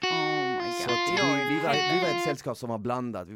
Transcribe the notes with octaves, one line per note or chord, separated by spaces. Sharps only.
F#4
F4
F4
G#4
F#4
F4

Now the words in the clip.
Oh my god, Så vi, vi, var, vi var ett sällskap som var blandat, vi